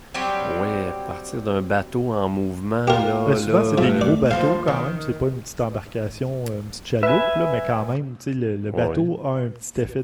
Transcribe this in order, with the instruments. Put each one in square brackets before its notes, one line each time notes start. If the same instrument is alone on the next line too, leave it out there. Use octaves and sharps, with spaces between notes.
[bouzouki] F#3 G3 C4 G4
[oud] A#3 F4 [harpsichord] G4 A#4
[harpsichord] F3 [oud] A3
[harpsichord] D5
[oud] D#2 F3 C5 [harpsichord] F5
[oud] D#3
[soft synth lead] B4 [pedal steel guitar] E5 G#5